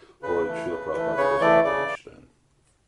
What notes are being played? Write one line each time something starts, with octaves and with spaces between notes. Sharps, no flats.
C#3 B4
E3 A3
C#3
E3 A3
C#3 C#5
E3 A3 D5
C#3 D5